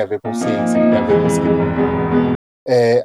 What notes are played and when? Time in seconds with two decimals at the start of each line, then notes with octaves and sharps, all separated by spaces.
0.25 A#2
0.41 F3 A#3 D#4
0.58 A#2
0.75 F3 A#3 D#4
0.92 F2
1.09 C3 E3 G#3
1.25 F2
1.42 C3 E3 G#3
1.60 E1
1.76 E2 B2 G#3 B3
1.93 E1
2.11 B2 G#3 B3